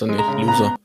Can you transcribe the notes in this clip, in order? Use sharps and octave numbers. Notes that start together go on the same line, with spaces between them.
G#3
A#5
C#3
B3 A#5